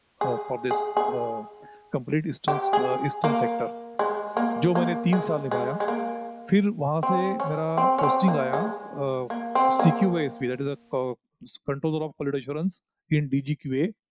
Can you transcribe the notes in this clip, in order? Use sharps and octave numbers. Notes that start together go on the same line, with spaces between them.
G#4
G#4
G#4
G4
G#4
A#3
G#3
A#3
A#3
G#3
G#3
G#3
A#3
C4
C#4
C4
C#4
C4
A#3
G#3
A#3
C4
A#3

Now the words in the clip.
for this complete eastern eastern sector जो मैंने तीन साल निभाया फिर वहाँ से मेरा पोस्टिंग आया C Q S P that is controller of quality assurance in D G Q A